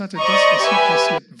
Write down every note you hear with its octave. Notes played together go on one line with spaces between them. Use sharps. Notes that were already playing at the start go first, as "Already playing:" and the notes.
C5 D5 D#5 A#5 C#6
G4 B4 E5 G#5